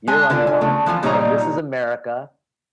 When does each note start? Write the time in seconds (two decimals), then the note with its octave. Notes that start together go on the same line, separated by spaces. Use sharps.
0.07 G#3 G#5
0.30 D3 D4 F4
0.47 G#5
0.61 C#3 A3
0.86 E3 F3 F4 G#5
1.03 A#2 G3 D#4 C#5 D#5 A#5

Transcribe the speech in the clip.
You're on your own, right? This is America.